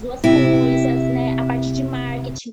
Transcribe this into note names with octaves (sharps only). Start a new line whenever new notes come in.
C3 E4